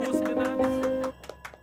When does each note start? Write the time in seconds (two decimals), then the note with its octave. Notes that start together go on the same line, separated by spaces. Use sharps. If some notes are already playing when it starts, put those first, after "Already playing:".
Already playing: C4 D#4
0.13 D#4
0.37 C4
0.59 C4
0.82 C5